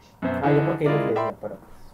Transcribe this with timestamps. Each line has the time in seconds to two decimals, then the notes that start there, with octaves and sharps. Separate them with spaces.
0.22 F#2 B2 C5 E5
0.43 D3 E3 D#4 E4
0.86 G#3 E4 F4 A#4 D5
1.15 A#4 D5 E5 G5 B5 C6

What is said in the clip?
Ah, yo porque ahí los leía, pero.